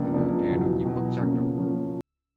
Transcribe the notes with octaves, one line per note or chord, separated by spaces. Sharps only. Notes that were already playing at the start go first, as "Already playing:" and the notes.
Already playing: C#2 C#3 F3 A#3 D4
C#2 C#3 F3 A#3 D4
E2 B2 F#3
E2 B2 F#3
C#3 F3 A#3 C#4
C#3 F3 A#3 C#4